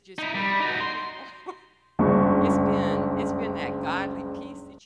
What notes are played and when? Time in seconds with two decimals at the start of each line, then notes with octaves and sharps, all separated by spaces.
0.19 D#4 E4
0.35 G3
0.61 D#4 F#4
0.80 C6
1.99 F#1 C#2 G2 C#3 C#6